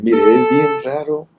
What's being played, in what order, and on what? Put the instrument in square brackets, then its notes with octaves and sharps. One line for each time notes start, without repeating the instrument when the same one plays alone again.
[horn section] A4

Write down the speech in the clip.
Mire, es bien raro